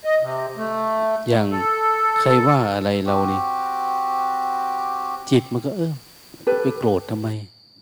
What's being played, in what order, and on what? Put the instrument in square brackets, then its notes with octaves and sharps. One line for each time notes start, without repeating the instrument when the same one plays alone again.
[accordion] D#5
C3
A3
A4
[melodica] C4 F#4 G4
[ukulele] G4 A4 B4